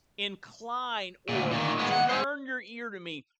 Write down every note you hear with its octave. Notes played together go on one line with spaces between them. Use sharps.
D2 A#2
A#2 D#3
G#3 B3
F#5
G#4 C5